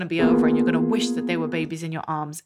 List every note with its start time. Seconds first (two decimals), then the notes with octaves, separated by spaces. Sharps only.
0.19 A#3 B3 F4 G#4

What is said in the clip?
to be over, and you're going to wish that they were babies in your arms